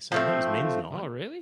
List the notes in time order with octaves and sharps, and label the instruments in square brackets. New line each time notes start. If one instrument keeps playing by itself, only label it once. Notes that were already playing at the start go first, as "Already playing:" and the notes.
[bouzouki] F3 A3 C4